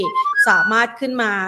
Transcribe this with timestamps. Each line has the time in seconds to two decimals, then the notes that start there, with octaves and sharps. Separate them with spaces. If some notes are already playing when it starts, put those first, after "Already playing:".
0.03 C6
0.13 C6
0.24 D6
0.34 G#6
0.44 F#6